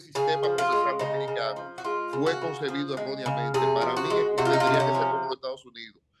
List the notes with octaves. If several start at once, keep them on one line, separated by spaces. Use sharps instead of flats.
C#3 G#4
F3
F4
G#3
C#3 D#4
C#3
F3
F#4
G#3 F4
C#3
F#4
C#3
F3
G#3
C#3
C3 G#4
F3
F#4
G#3
C3 F#4
F4
D#4
F4
C3
D#4
C#4
F3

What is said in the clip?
sistema procesal dominicano fue concebido erróneamente. Para mí tendría que ser como los Estados Unidos.